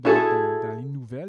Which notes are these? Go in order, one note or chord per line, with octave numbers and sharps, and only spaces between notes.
E4 F#4 G#4 A4